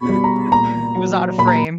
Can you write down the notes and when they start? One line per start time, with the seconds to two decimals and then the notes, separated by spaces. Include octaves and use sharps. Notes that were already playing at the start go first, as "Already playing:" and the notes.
Already playing: B2 B5 C#6
0.09 G3
0.24 A#5
0.52 A#2 A#5
0.95 F#3
1.38 A#2 B5
1.47 A#5